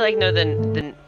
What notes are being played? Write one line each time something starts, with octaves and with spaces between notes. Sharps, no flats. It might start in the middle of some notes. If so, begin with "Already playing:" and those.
Already playing: A4
G#2
D#3 A3